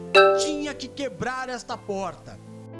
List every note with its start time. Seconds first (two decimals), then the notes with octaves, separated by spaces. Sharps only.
0.15 G4 D5 G5 E6 G6 E7